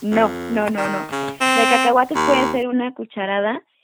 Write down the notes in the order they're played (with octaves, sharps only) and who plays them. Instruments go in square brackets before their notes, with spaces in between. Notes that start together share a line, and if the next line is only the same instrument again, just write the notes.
[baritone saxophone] F2
D#3
C#3
C4
D#2